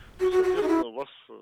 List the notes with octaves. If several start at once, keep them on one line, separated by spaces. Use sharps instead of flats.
F#4
F#4
F#4
G#4
D#4
E4